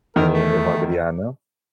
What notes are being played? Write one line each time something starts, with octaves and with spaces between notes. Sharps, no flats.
E2 D#3 A#4
A3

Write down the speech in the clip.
uh, evagriană,